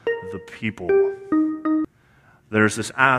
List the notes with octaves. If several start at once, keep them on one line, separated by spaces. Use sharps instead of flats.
A#4
G4
D#4
D#4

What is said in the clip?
the people. There's this,